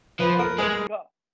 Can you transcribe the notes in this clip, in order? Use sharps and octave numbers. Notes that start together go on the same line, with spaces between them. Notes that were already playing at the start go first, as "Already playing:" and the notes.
F3 B4
A#4
G#3 G#4